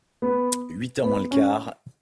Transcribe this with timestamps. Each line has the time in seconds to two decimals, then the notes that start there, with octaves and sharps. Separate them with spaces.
0.22 B3
1.03 B3
1.31 C#4